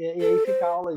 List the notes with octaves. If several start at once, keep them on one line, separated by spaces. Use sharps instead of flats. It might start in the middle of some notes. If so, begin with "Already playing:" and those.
A4
C5